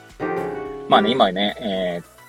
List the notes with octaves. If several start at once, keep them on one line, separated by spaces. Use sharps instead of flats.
D3 D#3 F3 G4
C#3 F#4
F#4
G2 G4 F5 G5